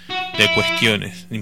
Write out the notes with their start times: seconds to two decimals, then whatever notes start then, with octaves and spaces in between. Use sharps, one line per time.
0.10 F#4
0.34 E4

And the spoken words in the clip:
de cuestiones.